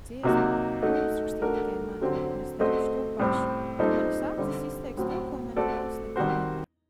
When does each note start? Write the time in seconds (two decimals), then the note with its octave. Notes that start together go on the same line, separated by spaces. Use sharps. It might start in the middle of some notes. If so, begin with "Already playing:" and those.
0.24 C3 F#3 A#3 D#4 F#4
0.82 A3 D#4 F#4
1.42 A3 D4 F#4 A#4
2.01 D3 F#3 C4 G4
2.60 A3 C4 F#4 C5 D#5
3.20 A2 G3 C4
3.79 A#2 G3 C4 D#4 A4
4.38 D3 G3 C4
4.97 A2 F#3 C4
5.56 A3 C4 F#4 A4 D5
6.16 D#3 G3 C4 F#4 C5